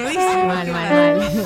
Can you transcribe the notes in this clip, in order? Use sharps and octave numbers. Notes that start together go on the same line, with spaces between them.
F#4
D4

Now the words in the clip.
Mal, mal. mal.